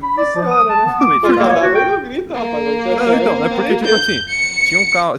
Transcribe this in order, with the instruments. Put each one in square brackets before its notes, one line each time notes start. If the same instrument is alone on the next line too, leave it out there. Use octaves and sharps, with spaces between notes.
[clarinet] B5
D5
F3
D#6
A5
B3
D6
F4
A#3
C#5
F#4
G5
[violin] A#3
G6
C#7